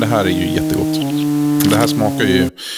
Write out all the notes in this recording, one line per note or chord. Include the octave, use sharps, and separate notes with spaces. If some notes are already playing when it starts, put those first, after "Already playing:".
Already playing: D3
D#3
C#3
D3
C#3
C3